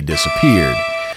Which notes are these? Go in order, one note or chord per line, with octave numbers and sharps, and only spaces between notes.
E5 D6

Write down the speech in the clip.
disappeared.